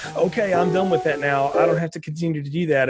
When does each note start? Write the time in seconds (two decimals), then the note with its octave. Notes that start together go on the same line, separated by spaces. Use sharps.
0.04 D#3 F#5 G5
0.53 D4 F#4 G#4 A#4
0.78 F#4
1.09 A4
1.54 E4 F4 G#4 C5 D5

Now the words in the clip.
okay, I'm done with that now. I don't have to continue to do that.